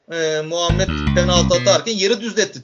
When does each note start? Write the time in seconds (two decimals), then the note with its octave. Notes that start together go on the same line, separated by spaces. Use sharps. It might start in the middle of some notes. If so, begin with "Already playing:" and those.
0.69 G#1
0.88 D2
1.07 C#2
1.36 C2
1.53 B2